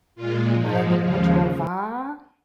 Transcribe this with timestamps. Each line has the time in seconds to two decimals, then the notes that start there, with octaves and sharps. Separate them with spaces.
0.16 A#2 G#3 F4
0.59 G#2 F3 G#3 D#4
1.02 D#2 C#3 F3 G#3 F4